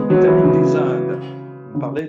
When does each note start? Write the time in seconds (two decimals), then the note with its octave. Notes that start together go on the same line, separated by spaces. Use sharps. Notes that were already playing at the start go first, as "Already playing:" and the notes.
Already playing: G#3 B3
0.10 F#3
0.27 E3
0.43 C#3
1.75 C#3